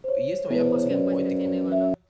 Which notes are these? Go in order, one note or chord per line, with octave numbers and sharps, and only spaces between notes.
C5
C#5
E2
B4
C5
C#5
F#2 D5
E5